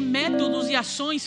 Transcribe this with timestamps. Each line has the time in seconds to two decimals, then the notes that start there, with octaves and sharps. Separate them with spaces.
0.22 E4
0.28 C4
0.33 D5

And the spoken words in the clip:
métodos e ações,